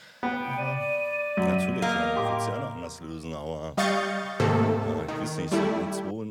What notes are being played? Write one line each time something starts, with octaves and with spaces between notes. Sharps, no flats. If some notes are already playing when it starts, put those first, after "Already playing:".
B3 G5
D5 D#7
F#2
A#3 D#5 F6
A2 G4 C6 D6
G3 D#5 F5 C#6 G6 A6
G#2 C3 D#3 A3 A#3 A4
D#3
G3 A3 E4